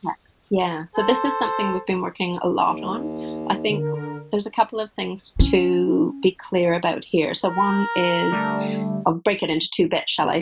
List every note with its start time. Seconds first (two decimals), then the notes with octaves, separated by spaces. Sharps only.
0.95 A4 C5
2.66 D#2
3.70 D3 A#4
5.39 C#4
7.43 A#4
8.31 D3 G3 A3